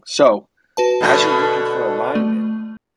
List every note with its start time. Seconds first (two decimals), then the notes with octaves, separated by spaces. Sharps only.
0.77 F#4 B4 A5
1.01 B2 D3 A3
2.15 A3